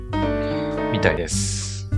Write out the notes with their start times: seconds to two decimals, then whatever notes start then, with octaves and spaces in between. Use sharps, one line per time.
0.13 D#4
0.22 A3 D4
0.51 D#3
0.77 A3 D#4